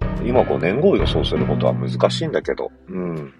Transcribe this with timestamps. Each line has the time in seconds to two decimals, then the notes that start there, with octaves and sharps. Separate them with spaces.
0.01 D#1 F#3
0.35 G2 C3
0.99 D1 B1
1.36 B2 F#3 A#3